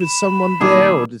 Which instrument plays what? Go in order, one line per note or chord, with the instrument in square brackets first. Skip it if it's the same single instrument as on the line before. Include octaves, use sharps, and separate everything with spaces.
[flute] B5 [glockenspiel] E7
[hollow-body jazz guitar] A#2 D#3 G3 [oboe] G#4 [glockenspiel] A5 D6 E6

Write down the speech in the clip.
with someone there, or did